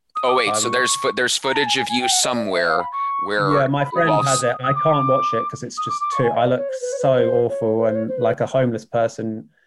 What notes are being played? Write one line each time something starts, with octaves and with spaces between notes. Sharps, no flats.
D#6
D6
D6
C#6
A#5
A5
G#5
G#5
G#5
G5
F#5
D#5
D5
E5
E5
F5
B5
C#6
C#6
B5
B5
D#6
D#6
D6
D#6
D6
D6
C#6
G#5
D#5
D5
C#5
C5
B4
C#5
B4
C5
C5
C#5
B4
C5
C#5
C5
B4